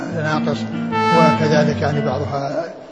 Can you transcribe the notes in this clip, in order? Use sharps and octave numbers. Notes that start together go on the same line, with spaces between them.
A2
E3 A#3 D4
A2
E3 A#3 D4
A2 A4
F3 A#3 D4
A2
F3 A#3 D4
G2
D3 A3
G2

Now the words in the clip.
ناقص وكذلك يعني بعضها